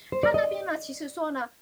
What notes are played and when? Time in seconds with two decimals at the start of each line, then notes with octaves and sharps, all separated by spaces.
0.12 C5
0.23 D5
0.34 D#5